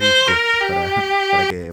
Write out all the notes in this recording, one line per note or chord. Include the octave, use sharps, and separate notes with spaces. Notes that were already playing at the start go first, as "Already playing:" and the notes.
Already playing: C5
A#4
G4